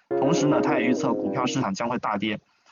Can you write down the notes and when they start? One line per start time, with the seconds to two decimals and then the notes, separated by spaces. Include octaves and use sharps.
0.11 C#3 F4
0.25 C#3 D#4
0.38 C3 C#4
0.52 C#3 C4 D#4
0.67 D#3
0.76 C3
0.82 C#3
0.97 A#2
1.11 G#2
1.25 G2
1.47 A#2